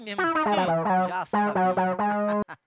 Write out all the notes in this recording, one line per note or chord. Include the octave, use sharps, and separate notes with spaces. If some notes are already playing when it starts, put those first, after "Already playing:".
F#4
E4
D#4
G#3
F#3
E3
G#3
F#3
G#3
F#3
F#3
G#3